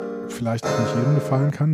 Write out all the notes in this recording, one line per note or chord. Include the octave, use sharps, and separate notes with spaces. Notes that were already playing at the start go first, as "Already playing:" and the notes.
Already playing: A#1 A#2 G3
F2 D3 G#3 D#4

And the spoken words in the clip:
vielleicht auch nicht jedem gefallen kann.